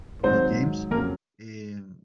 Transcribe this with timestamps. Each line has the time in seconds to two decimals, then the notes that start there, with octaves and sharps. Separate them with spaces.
0.23 G#2 D#3 F#3 C4 C5
0.91 F2 C#3 F#3 A#3 A#4